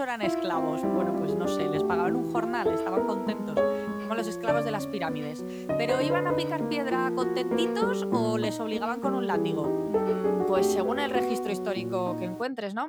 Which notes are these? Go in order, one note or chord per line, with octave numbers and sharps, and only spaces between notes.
E4 F4
C4 F4
G3 E4
E4
F4
G3 G4
G#4
D4 G4
F#4
A3 G4
G4
E3
F4
E4 A4
B3 A#4
G#3
G#4 C#5
G#3
F3
D3 D5
C#4
B3
F#3
D3 D#5
C5
D3
B4
D#4 B4
A#3
F3
F#4
A#3 B4
G3 A4
A#2
D#4
A#3
G3
E3 G#4
D#4 G4
G4 A4
A4
D4 G#4
F#4
A3 G4
B4
B3 F#4
F#3
A#2
D#4